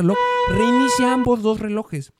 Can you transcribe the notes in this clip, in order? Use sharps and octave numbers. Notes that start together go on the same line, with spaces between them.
B4
B4